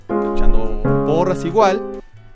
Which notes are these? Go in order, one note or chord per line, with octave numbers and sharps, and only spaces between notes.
G#3 C#4 F4
C#3 G#3 C#4
G#3 C4 G4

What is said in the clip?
echando porras igual.